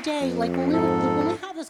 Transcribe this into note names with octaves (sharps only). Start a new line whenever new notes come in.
F2
G#2 A4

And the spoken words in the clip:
day, like when we were when we had this